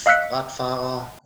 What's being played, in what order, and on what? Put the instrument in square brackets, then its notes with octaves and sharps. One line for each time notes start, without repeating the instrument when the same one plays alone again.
[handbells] D#5 F5 E6 F#6 B6 C#7